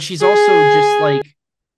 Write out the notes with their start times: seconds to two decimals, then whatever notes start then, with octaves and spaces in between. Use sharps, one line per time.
0.21 G#4